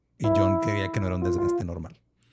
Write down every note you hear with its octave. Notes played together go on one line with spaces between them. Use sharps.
E4
F4
F4